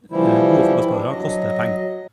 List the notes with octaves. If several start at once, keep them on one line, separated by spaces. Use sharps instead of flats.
E3 F3 G3 E4
D4
F#3 D#5